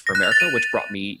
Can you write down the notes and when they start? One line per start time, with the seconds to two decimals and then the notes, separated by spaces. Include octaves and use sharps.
0.07 A#6
0.15 F#6
0.23 F7
0.32 A6
0.40 D#7